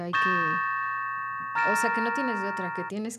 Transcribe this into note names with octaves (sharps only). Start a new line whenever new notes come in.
C#6 D#6 G6 A6 A#6 E7
A#5 F6 A6 A#6 D7 E7